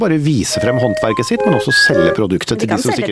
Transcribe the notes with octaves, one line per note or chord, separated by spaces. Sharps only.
D#5
C6
G#4 C5 G#5
G#6
F4 G4 C#5 D5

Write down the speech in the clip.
bare vise frem håndverket sitt, men også selge produktet til de som stikker De kan